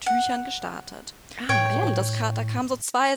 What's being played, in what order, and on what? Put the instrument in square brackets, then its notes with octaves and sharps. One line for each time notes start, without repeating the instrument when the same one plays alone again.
[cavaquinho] F#5
[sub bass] A2 [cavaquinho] C#5 G5